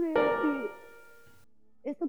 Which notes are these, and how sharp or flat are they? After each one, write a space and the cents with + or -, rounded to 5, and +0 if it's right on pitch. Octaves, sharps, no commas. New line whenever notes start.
A#4 +0 D5 +5